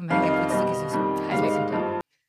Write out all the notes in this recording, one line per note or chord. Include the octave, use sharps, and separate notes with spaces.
F2 D#3 G3 F5
D#5
F5
B2 G3 D#5
F2 D#3 G3
G#2 D#3 G3 F5
D#5
F5
G2 F3 D#5